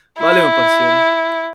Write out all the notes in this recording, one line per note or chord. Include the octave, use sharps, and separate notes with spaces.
E4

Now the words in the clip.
Valeu, meu parceiro.